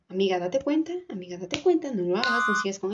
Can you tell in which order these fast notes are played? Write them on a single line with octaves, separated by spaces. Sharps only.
C6 F#6 D#6 D6